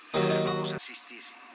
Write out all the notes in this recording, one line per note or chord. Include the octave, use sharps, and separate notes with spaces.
D#2 D#3 F#3 D#4
D#4
F#4